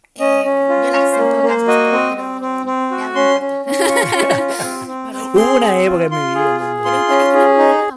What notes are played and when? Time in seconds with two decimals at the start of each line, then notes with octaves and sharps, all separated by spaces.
0.20 C#4 D#5
0.44 C#4
0.69 F4
0.93 C#4 C#5
1.12 C5
1.18 A#3
1.43 A#3
1.49 C5
1.68 F#4 D#5
1.92 C4
2.17 C4
2.41 C4
2.66 C4
2.91 F#4
3.15 C#4 C6
3.40 C#4
3.65 C#4
3.89 F4 C#6
4.14 C#4
4.39 F4
4.63 C4
4.87 C4
5.13 C4
5.37 G#4 C6
5.62 C4
5.87 F4
6.11 F4 C6
6.35 G#4
6.60 G#4
6.85 F4 C6
7.10 C#4
7.34 G#4
7.58 D#4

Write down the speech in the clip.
Yo las sé en todo caso, sé todo, pero ya, pero no importa. Hubo una época en mi vida en donde... Pero igual, es que no es malo tampoco.